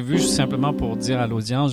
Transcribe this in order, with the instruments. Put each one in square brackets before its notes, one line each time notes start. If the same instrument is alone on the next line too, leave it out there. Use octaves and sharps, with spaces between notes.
[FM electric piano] G3 G#3 C4 D4 F#4 C5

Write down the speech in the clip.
vu, simplement pour dire à l'audience,